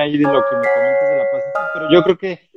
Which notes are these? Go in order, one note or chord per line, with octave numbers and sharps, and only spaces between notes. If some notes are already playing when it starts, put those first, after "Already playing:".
C#5 G#5 A#5 D6 F6 G#6
C#5 F#5 F6 B6 C7
D#5 G#5 D#6 F6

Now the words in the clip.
ahí de lo que me comentas de la paciencia, pero yo creo que